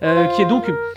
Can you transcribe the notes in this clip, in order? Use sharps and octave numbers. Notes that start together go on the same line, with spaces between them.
C5
F4
A#4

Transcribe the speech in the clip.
qui est donc